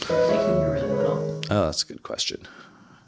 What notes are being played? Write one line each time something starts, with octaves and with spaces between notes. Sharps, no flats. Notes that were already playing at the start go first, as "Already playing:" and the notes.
E3 B4 D#5
G#3 C#5 E5
D#2
C#3
G#3 C#5
B4
D#3 A#4 C#5